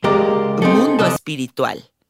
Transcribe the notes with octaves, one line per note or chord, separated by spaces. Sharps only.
C#2 G#3 A#3 G4 D5 A#5
C4 D#4 G#4 A4
D3 F#3 D#5 A5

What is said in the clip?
mundo espiritual.